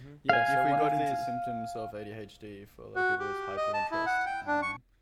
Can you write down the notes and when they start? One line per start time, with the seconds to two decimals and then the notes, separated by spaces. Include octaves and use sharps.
0.29 F5 G#5
2.96 F#4
3.20 G4
3.57 D#5
3.74 A5
3.91 E4
4.06 F#5
4.26 G5
4.47 D4
4.62 C#6